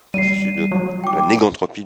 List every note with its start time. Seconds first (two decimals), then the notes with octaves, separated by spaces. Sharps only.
0.14 G3 C7 D#7
0.71 F#3
1.04 G5 D6